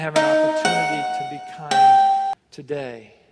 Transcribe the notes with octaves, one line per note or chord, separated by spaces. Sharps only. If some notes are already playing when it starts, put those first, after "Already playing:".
D#4
F#5
G5